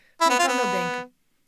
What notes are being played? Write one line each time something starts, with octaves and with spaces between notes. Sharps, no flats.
E4
B3
F4
B3